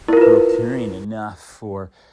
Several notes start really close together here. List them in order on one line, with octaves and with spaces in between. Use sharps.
E4 A#4 F4 B4